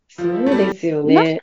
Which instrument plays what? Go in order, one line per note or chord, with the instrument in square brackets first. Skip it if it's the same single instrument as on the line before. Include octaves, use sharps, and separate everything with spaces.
[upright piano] F3 [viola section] C4 E4 A4
[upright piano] A3
G3